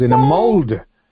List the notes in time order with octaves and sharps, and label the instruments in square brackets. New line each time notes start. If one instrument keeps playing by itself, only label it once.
[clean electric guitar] A4
G#4
F#4